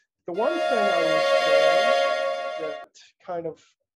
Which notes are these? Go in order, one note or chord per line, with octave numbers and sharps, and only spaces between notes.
C#5 D#5 F5